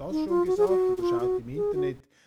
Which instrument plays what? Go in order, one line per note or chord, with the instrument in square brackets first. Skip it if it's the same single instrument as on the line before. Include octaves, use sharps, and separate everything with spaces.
[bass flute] D#4
F4
F#4
G#4
F#4
F#4
F4
F#4
G#4
F#4